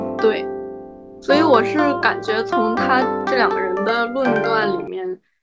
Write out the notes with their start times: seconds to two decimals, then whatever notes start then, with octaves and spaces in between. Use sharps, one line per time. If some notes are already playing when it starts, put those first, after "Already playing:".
Already playing: G2 F3 A3 C4
0.19 G4
1.30 A2 G3 F4
1.54 G4
1.79 F4
2.03 G4
2.28 G4
2.52 F4
2.77 G2 G3 C4 F4 G4
3.02 A4
3.27 G4
3.51 A4
3.77 D5
3.89 F5
4.25 D3 G3 D4 F4 G5
4.36 G5
4.44 F5
4.62 F4